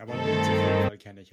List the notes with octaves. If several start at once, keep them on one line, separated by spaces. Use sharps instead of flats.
G2 D#3 A3 C4 A4